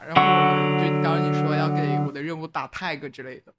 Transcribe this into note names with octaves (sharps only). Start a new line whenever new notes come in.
D3 F#3 F#5 C#6